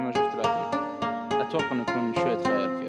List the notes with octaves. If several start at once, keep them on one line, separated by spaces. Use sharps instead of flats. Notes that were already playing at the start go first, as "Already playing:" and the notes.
Already playing: A#3
G#4
A#3
D4
A#3
G#4
A#4
F4
F3
C4